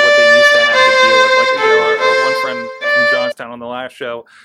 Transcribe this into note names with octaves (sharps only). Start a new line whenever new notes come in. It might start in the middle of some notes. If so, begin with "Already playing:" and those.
Already playing: D5
C5
A4
C5
D5